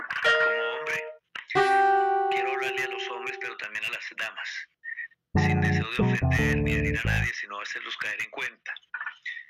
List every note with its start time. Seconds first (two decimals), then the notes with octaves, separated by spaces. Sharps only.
0.24 A#4 D#5 F5
1.55 F#4 G4
5.35 F#2 D3 F3 G#3
5.99 B2 F#3 G#3
6.22 E2 C3
6.38 A1 D2 D3 A3
7.05 G#1